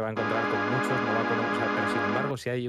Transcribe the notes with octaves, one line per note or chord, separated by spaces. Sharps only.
G#3 B3 D4 F4 G#4